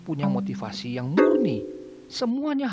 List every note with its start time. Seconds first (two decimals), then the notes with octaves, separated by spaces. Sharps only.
0.23 G3
1.17 D4 D#4 F#4 G#4 B4 C5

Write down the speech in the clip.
punya motivasi yang murni. Semuanya